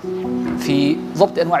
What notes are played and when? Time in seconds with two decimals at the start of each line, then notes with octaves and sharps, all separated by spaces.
0.03 F#3
0.24 B3
0.45 E4
0.65 F#3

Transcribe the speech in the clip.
في ضبط أنواع